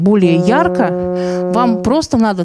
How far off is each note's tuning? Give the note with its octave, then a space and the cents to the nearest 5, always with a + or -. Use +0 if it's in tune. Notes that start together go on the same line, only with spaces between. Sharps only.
F#3 -45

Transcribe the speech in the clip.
более ярко, вам просто надо